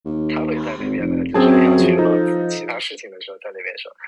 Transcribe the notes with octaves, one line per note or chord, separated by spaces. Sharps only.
D#2
G#1
F1
F#2 C4 G#4 A5
F3 G#4
F3 D#4 A4